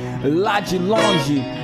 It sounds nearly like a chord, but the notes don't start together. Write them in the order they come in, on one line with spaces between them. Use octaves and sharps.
E4 C#5 A#4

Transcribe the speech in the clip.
lá de longe